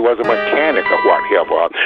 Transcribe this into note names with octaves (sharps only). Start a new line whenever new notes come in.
G#3 G4
B5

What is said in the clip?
was a mechanic, or whatever.